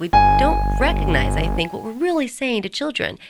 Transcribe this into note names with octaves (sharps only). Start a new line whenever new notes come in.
G1 G#5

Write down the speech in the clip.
We don't recognize, I think, what we're really saying to children.